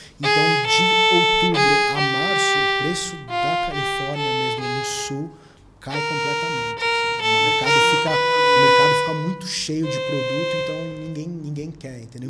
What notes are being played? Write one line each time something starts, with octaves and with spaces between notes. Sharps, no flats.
G#4
A4
G#4
G4
F4
G4
A4
G#4
A#4
A#4
A4
A#4
B4
C5